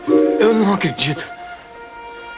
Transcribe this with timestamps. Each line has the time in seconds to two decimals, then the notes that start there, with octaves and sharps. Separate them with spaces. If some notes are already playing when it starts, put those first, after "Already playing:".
0.07 D4 D#4 F#4 G4 A#4 C#5